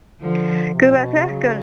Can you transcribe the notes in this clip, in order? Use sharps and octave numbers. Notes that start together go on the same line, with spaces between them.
D3 F3
C3
A#2
C3
B2
C3
C#3 F#3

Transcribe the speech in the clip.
Kyllä sähkön